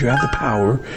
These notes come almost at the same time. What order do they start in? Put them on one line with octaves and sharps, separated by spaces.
F6 G#5 G6 D#6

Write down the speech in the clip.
you have the power